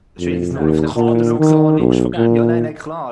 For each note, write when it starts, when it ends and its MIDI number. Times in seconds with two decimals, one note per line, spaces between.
0.19 0.53 41
0.58 0.86 39
0.96 1.35 46
1.39 1.76 51
1.79 2.09 35
2.17 2.64 46